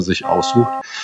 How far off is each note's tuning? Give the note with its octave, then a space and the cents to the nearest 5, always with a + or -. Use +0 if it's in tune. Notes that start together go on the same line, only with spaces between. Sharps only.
C4 +30 D#5 +25